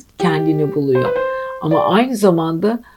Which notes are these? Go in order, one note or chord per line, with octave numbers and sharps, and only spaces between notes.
G4
C5
B4
C5
D5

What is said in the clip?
kendini buluyor. Ama aynı zamanda